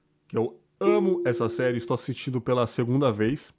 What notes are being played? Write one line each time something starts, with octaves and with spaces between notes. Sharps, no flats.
F4